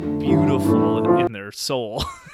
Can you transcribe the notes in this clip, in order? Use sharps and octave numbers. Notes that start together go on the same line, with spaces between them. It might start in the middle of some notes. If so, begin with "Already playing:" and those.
Already playing: F2 D3 A3
A1 G2 E3
A2 E3 A3 D4
F3 C4 F4